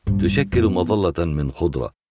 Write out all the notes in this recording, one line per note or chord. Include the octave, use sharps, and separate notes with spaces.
A#1 G2
F2 B3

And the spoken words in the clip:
تشكل مظلة من خضرة